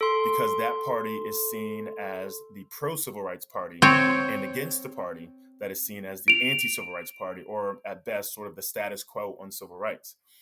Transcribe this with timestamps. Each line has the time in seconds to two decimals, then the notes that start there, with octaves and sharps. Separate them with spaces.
0.01 A4 C6
3.82 C4 C#5
6.28 D7 F7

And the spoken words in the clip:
because that party is seen as the pro civil rights party and against the party that is seen as the anti civil rights party, or at best, sort of the status quo on civil rights.